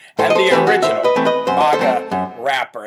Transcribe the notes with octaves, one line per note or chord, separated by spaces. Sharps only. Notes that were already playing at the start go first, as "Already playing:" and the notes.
A2 A4 C5
D#5
A4 C5
E3 A3 C4 G4 B4
F#4 A4
A2 C5 E5
B4 D#5
E3 A3 C4
B4 D#5
F#2 C5
D#5
A4 C5
F#3 A3 C4
F#2